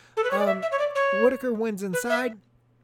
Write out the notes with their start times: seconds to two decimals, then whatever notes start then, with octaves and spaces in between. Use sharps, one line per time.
0.17 A4
0.24 B4
0.31 C#5
0.39 D5
0.46 E5
0.62 E5
0.72 C#5
0.79 D5
0.95 C#5
1.93 B4
2.10 E5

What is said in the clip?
Um, Whittaker wins inside.